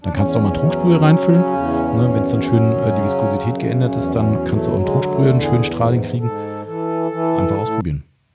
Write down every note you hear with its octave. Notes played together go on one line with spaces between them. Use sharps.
D4
E2 C#4
F#3
C#3
E2
F#2
F#3
C#3
F#2
E2 C#4
C#4
F#3
A3
D3 G#3
G#3
A3
E2
G#4
G#2
G#2 A4
E3 A4
E3
A2